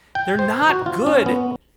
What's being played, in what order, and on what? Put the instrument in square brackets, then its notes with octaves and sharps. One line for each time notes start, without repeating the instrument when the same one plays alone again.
[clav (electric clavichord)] G5
C5
F#4
F4
C#4
B3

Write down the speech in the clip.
they're not good